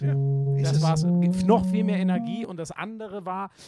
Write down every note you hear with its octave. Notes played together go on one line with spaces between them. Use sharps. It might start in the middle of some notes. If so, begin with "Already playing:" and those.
Already playing: C#3
C#3
D#3
F3
F#3
A#3